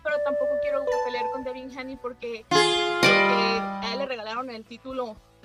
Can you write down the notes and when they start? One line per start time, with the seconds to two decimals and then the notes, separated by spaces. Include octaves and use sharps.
0.07 D5
0.87 B4 A5
2.51 F4 G#4
3.03 G3 D5 D#5